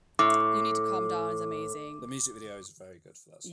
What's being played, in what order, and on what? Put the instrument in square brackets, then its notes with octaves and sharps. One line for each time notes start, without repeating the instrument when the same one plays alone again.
[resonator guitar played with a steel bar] A2 [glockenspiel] D6